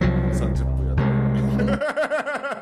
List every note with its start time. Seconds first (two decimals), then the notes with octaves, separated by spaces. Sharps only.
0.01 C2 F3 F#3
0.55 C2
0.97 C2 C3 G#3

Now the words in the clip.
わかりますか30分やったねこれ。もう